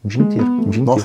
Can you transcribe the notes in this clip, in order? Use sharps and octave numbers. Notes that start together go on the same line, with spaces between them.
G#3
B3
A3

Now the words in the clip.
O dia inteiro. O dia Nossa, inteiro.